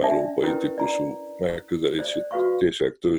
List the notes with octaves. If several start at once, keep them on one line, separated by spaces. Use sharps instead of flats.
C#4 D4 D5 E5 A5
C#4 E4 G4 A#4 B4
D5 A#5
C5 D5
F#4 B4 F5 C#6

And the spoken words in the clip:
európai típusú megközelítésektől,